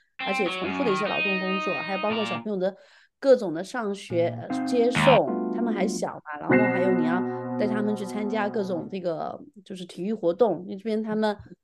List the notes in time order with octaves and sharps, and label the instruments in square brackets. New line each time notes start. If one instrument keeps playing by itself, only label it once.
[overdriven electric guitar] C4
F#3
F#2
D#3
D#4
A#2 A#5
[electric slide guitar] A#2
C4 D#4 F5
[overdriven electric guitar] D#2 [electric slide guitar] G#3
[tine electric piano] G3 A3 B3 D4 F4 F#4
[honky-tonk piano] B2 C4 F#6 A#6 C7 E7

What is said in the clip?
而且重复的一些劳动工作，还有包括小朋友的各种的上学、接送，他们还小嘛，然后还有你要。带他们去参加各种这个就是体育活动，因为这边他们